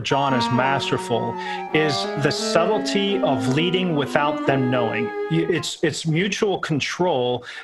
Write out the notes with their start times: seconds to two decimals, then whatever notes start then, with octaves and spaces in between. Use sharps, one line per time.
0.11 A#5
0.29 A#3
0.63 F#3 A#5
1.34 A5
1.46 G#5
1.57 G5
1.69 G3 G5
1.73 F5
2.04 G#3 E5
2.39 A3 D#5
2.74 C#4 E5
3.09 C4 A#4
3.45 B3
3.80 A#4
3.92 G#4
4.03 F4
4.15 D4 E4
4.19 D#4
4.50 G#4
5.55 F4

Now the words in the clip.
John is masterful, is the subtlety of leading without them knowing. It's it's mutual control,